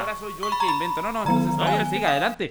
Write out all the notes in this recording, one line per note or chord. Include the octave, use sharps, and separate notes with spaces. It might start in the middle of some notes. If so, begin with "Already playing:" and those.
Already playing: C#6
C#6
B5
A#5
B5
D#3 F#3 B3 A#5
G#5
F5